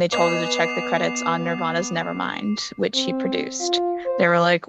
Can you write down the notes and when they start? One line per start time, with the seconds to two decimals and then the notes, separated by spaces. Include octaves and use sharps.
0.12 B3 B4 D#5 G#5 D6 C7 F7
2.94 C4
3.60 F4
4.05 C5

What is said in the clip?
they told her to check the credits on Nirvana's Nevermind, which he produced. They were like,